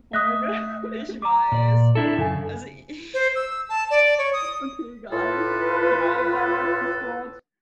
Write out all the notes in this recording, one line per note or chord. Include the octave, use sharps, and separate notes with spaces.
A3 D#5 E5 D#6 F#6 A#6
A#5 D6
A#2 D5
D4 E4 A4
F#2 C#3 A4 G#5
C5
E6
A5
D5
C#5
D#6
A2 F4 A4 B4